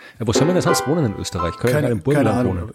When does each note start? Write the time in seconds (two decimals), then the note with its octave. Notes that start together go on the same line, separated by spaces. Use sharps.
0.35 B3 C4 F#4 G#4 A4
0.66 G4 B4 C6 D6 F6 F#6
1.39 C6 E6
2.24 B3 G5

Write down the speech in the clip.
ja. Wo soll man denn sonst wohnen in Österreich? Können wir Keine, in einem keine Burgenland wohnen?